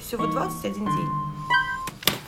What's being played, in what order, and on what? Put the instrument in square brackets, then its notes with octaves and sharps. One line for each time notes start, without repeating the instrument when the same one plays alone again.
[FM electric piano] E3 A#3 D#4 [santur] F5 C#6
[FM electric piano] D3 D#3 G3 [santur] C6
[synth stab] B5 G6 [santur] C6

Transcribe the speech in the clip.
Всего 21 день.